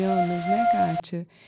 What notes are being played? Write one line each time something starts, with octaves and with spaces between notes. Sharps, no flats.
F5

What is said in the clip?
anos, né, Kátia?